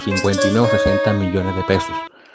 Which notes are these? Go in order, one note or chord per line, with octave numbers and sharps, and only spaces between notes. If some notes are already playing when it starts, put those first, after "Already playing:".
Already playing: C#4
C5
D4
C#5
D#4 C#5
E4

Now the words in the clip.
59 o 60 millones de pesos.